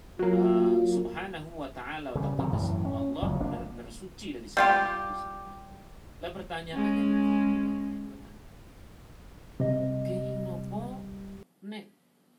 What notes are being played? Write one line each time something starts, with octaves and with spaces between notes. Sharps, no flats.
F#3 A#3 F4
C#3 G3
C3 D#3 F#3
F#2 A2 E3
C#4
F#1 D2 F3 F#3
F1 A#3 D4
G3 F4 G4
G#3 C#4
C3 G3 D#5